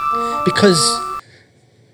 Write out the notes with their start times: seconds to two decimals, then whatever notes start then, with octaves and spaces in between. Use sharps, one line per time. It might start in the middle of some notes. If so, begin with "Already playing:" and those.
Already playing: D6 E6
0.11 A#3
0.31 D4
0.53 A#3
0.73 A#3
0.94 F#4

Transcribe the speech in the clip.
because